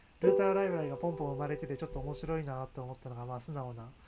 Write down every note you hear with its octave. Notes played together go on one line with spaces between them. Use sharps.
G4 B4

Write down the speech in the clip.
ルーターライブラリがポンポン生まれててちょっと面白いなと思ったのがまあ素直な